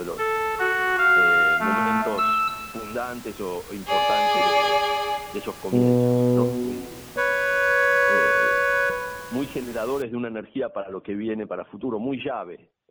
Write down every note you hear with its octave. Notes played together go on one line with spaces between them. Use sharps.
A4
F#4
F5
A3
E6
G#4 D5
B2
B4 C#5